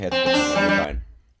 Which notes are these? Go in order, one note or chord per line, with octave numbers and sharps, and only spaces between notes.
C4
C4
D4
G3
G3